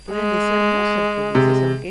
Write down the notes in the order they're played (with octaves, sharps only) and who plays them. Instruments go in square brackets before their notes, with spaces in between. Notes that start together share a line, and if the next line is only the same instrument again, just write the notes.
[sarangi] G#3
[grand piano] C3